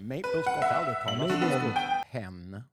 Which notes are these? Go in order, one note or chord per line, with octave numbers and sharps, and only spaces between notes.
B4
F#5
E5
F#7
D3
B3
G5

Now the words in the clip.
Maple Scott, jag har aldrig hört talas Mabel om Scott. hen.